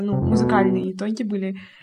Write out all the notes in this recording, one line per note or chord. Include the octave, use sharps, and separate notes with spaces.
C3
F2
B2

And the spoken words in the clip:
ну, музыкальные итоги были.